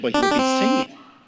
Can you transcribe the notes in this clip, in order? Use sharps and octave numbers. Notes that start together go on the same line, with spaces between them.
D4
G4
D4
C4